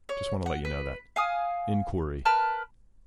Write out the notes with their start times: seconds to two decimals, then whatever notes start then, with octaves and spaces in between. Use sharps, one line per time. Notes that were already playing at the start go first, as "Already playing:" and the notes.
0.09 C#5
0.46 F#5
0.65 B4
1.16 F5 G#5 D#6
2.25 A#4 B4 A5 F6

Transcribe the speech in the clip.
Just want to let you know that. Inquiry.